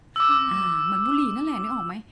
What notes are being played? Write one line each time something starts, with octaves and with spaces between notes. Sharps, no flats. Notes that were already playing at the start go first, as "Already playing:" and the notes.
D6 E6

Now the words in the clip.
ค่ะอ่าเหมือนบุหรี่นั่นแหละนึกออกไหม